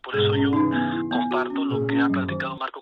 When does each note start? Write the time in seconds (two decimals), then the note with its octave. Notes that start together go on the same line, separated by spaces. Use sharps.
0.13 G#2 B2 G#4
0.33 C#4
0.53 C#3 E3 D#4
0.72 B3
0.92 E4
1.11 B3
1.31 F#4
1.50 C#4
1.70 A#2 C#3 G#4
1.90 C#4
2.09 F#2 F#3
2.29 D#3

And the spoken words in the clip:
Por eso yo comparto lo que ha platicado Marco